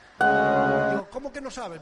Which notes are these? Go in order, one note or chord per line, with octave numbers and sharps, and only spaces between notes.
D2 C#3 G#3 F#5